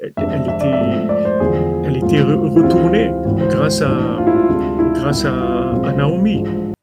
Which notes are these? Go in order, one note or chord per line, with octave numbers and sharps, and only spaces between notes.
F1 F2 C3 G#3 D4 E5
E5
D5
E5
G#2 F3 A3 C4
D5
C5
E2 D3 F3 B3 G#4
G#2 F3 A3 C4 F4
E4
D2 C3 E3 G#3 C4 F4
G#1 G#2 E3 B3
C5
A1 A2 E3 B3 D4
F4
E4
F4
D2 C3 G#3 D4
E4
C2 B2 B3
F4
B1 B2 G#3 C4
A1 G#2 F3 G#3 D4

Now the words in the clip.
elle, était, elle était retournée grâce à, grâce à, Naomi.